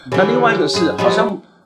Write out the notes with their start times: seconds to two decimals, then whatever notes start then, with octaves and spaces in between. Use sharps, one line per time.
0.12 D3 E3 G4 C#5 G#5
0.74 F#2 G#4
0.99 F3 F#3 G4 G#4 D#5 B5